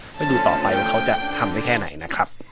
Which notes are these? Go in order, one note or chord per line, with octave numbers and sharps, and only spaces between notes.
D3 F3 A3 C#4 A5
G5
D3